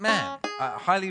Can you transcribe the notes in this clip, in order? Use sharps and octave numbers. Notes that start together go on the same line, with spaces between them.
C#4
G#4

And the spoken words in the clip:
man, a highly